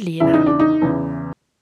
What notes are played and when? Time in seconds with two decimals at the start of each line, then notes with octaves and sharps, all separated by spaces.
0.20 E2 C#3 E3 E4
0.33 D#4
0.46 D4
0.60 D#4
0.82 E2 C#3 E3